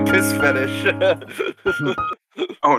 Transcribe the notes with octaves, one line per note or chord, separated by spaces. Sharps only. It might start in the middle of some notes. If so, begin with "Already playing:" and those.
Already playing: G#2 G#3 C#4
F6
F6
F6
D#6